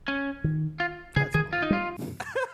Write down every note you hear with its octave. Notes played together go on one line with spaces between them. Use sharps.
C#4
D#3
F4
C#3 G#4
D#3 G#4
F4
D#4
G3 F4